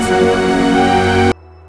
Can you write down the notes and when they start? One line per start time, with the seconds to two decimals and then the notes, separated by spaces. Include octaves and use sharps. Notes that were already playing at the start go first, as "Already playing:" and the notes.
Already playing: F#2 F#3 A#3 F#5
0.70 G5